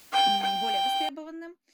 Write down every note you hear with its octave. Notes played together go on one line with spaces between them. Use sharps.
G5
G5